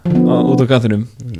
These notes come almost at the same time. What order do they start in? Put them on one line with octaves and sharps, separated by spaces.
F3 D3 B3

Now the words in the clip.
það út á gattinum.